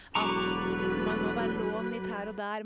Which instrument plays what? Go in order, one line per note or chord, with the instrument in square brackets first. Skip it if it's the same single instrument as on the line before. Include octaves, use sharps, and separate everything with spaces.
[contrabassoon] E1 [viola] D3 B4 [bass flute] F#3 [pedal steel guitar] A#5 C#6 D6